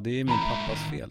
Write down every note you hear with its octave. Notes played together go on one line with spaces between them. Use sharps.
E3 C4 A#5 B5
G#2 E4
A2 D#3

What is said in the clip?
det är min pappas fel.